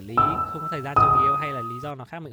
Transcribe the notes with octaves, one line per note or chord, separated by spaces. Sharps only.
E6
D#6